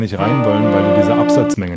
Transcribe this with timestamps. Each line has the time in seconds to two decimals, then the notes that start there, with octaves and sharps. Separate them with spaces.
0.19 D#3 D4
0.58 F3